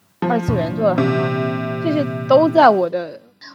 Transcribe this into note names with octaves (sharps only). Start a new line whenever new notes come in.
F3
A#2 E3 D4
C3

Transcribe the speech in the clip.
二次元做的很好嘛，这些都在我的。